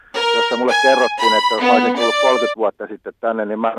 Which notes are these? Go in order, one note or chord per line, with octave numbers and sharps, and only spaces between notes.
A#4
G#5
B5
B3
D5